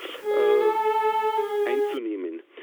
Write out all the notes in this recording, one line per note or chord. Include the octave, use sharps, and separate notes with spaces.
G#4
A4
G#4